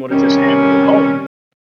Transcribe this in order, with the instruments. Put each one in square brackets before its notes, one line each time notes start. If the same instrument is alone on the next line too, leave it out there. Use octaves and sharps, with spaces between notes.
[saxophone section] C3 D#3 G3 C#4